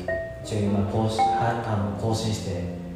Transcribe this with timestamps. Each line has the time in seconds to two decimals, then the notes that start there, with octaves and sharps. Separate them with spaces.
0.08 E5
1.19 G5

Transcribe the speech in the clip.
期中にまあ更新はあの更新して